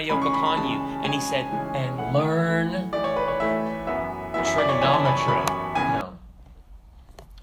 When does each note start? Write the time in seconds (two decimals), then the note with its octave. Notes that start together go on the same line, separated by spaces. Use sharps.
0.10 C#3 E3 G#3 C#4 B5
0.22 C#6
0.33 B5
0.46 B5
0.57 C#3 E3 G#3 C#4 A5
1.04 C#3 E3 G#3 C#4 G#5
1.51 C#3 E3 G#3 C#4
1.98 A2 E3 A3 E4 F#5
2.46 A2 E3 A3 E4
2.93 A2 E3 A3 E4 D5
3.04 C#5
3.16 B4
3.28 C#5
3.40 A2 E3 A3 E4 E5
3.87 F#2 E3 B3 E4 E5
4.34 F#2 E3 B3 E4 E5
4.46 E5
4.58 D5
4.69 C#5
4.81 F#2 E3 B3 E4 G#5
4.93 A5
5.05 B5
5.17 C#6
5.28 F#2 E3 B3 E4 B5
5.75 E2 C#3 E3 B3 G#5